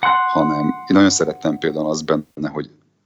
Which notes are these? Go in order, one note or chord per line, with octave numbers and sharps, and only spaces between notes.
F#5 C6 F#6